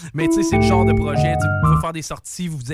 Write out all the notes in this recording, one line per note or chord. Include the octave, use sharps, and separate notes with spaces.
E4
B1 G#2 A3 G4 G5 C#7
E2 D3 D#5 F#5
G2 F6
D2 D#3 C6 D6 E6